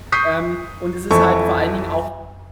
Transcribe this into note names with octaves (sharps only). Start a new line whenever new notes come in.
C#6 D#6 G6 B6 C7
F2 E3 A4 C#6